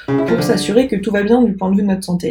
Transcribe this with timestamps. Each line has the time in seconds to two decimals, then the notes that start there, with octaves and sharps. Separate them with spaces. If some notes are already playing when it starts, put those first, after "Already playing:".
0.08 C#3
0.18 E4
0.28 F3
0.38 D3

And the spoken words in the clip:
pour s'assurer que tout va bien du point de vue de notre santé.